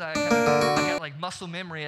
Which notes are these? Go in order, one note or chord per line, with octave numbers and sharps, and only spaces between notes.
D4
A#3
D3
F#4
D4